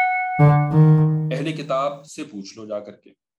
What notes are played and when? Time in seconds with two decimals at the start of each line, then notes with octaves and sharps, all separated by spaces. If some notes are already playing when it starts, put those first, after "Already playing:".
Already playing: F#5
0.40 D3
0.72 D#3